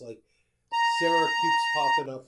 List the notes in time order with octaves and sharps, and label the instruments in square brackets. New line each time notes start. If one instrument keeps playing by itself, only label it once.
[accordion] A#5